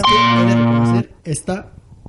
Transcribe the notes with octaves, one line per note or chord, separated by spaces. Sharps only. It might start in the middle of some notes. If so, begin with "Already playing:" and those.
A#2 C6